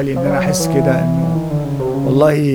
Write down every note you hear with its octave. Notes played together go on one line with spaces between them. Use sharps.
F3
G3
F#3
F#3
E3
D#3
D3
C#3
C3
C#3
D3